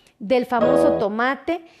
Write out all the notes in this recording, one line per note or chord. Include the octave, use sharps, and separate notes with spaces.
E2 B4 C#5 D#5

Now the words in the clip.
del famoso tomate,